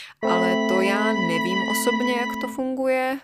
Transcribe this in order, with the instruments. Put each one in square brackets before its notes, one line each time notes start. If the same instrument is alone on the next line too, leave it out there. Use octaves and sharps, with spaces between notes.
[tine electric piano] A3 C4 [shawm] B5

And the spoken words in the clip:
ale to já nevím osobně, jak to funguje.